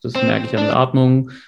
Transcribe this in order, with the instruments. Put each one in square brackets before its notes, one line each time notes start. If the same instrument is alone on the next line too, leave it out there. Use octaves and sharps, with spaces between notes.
[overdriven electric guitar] C4
D4